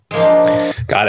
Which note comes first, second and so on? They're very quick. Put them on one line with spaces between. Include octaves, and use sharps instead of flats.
G#3 A#3 F3 F4 D4